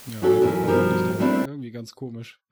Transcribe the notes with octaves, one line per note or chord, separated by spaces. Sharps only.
F#3 C#4 F#4 G4 A4
F#2 E3
G2 B2 F3 G4 A#4
G3 A3 B3 C4 D4 E4